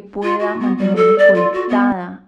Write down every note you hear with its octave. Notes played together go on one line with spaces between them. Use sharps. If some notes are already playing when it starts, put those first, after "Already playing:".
F4
F#4
B3
G3
A4
D5
F4
F#4
B3